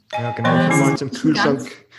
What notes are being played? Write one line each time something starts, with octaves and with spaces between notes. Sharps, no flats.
D#5 G#5
E3 F#3 B3 D#5 G5 C#6
D3 D#3 C#4 E4 D6